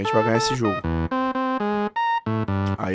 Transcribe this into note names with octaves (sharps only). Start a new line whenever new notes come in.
A4
A4
D#5
E2
C4
C4
G#3
A#5
A2
G2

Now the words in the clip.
gente vai ganhar esse jogo. Aí